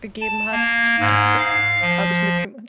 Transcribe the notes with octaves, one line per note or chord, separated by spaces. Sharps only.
A5
A#3
G#2
F5
F3